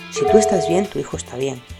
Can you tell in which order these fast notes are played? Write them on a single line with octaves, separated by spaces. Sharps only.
A4 G#4 F#5 E5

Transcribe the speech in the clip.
Si tú estás bien, tu hijo está bien.